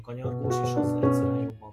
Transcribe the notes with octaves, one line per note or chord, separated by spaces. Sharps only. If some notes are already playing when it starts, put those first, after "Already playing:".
B2
B2
F#4
B2
D4
B2
B2 C#4
B2